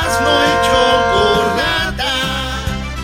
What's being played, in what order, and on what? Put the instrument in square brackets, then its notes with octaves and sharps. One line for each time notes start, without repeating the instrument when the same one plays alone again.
[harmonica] A#3 [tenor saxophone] C5